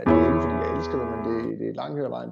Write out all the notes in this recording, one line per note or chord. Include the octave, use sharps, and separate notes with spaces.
E2 E4 C#5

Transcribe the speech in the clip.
Det er ikke, fordi jeg elsker det, men det, det er langt hen ad vejen